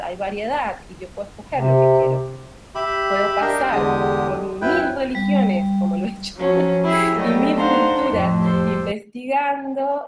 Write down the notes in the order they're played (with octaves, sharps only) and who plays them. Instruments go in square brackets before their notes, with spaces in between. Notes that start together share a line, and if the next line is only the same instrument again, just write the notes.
[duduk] C3
[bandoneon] G4 E5 B5
D4 G4 A#4 D#5 F5 G5
E2 D3 G#3 G4 D#6
F#2 E4 B4 G5
[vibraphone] G3
[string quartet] F3 F#3 C#4
E4 G4 G#4
F#3 G3 A3 D#5
D4 D#4 C5 F5 F#5
F2 A2
G4 A4 C5